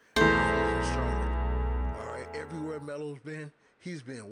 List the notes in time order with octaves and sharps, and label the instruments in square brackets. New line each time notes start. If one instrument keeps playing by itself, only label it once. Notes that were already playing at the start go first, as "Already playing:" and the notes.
[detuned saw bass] B1 [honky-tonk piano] E2 A3 [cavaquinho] C5